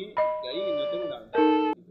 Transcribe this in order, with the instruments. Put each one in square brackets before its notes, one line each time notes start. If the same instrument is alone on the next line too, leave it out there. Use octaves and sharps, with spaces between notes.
[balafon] D#5 B5
[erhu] D5
[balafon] D#4 A#4 [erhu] A4